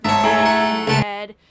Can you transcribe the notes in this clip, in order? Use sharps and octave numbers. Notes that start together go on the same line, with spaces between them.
G#2 C#5 E5 A5
A3 E4 G#4 A#5
F#5
C#2 A3 F#5 A5